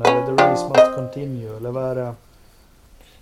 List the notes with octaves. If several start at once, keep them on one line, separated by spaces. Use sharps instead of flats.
C#4 B4
F3 D4 G4
C4 D#5